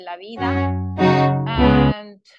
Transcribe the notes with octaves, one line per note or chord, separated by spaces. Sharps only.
F#2 F#3 C#4 F#4
C#3 F#3 D#4 F#4
C#2 C#3 B3